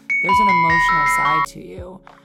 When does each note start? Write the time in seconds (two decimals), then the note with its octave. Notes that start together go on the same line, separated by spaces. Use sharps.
0.10 C#7
0.29 B5
0.49 C7
0.70 A#6
0.89 E6
1.06 C7
1.25 C#6